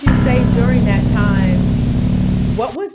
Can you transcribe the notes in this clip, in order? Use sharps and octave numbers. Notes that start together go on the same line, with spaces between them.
D1 B1 G#2